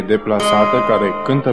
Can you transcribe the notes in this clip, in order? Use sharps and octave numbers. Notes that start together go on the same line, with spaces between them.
G#3